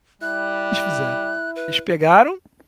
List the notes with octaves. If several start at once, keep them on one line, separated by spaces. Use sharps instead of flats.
G3 E4 F#6
B4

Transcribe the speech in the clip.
Eles fizeram. Eles pegaram